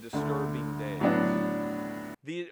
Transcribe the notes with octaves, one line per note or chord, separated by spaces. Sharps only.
D2 D3 A3
A2 F#3 B3 D4